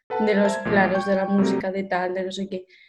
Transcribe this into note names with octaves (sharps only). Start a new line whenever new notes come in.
A4 B4 F#5 A5
A#4 C5 E5 A5 G#6
A#1 A#2 G#3
G5 C#6 G6
C3 F#3 G3 A3 A#4